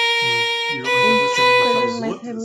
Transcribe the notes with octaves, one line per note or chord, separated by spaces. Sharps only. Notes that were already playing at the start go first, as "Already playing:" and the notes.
Already playing: A#4
B4
B4